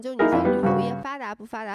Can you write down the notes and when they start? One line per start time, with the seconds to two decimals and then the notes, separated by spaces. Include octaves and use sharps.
0.19 A#3 D#4 E4 G#4 A#4
0.32 F2 E4 E5
0.45 G3 B3
0.63 G2 C#3 F#4